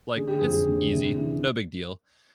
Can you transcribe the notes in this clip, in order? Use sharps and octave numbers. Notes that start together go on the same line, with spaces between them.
D3 G#4
G4
F2 G#4
D3
C3
E3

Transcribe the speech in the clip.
Like it's easy, no big deal.